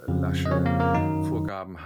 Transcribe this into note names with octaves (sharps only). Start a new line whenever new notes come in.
F2 C#3 F3
D#5
F2 C#3 F3 C#4 C#5
A#3 A#4
A#3 A#4
F#2 D#3 F#3 D#4